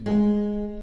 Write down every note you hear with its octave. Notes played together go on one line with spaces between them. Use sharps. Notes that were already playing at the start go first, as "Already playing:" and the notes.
G#3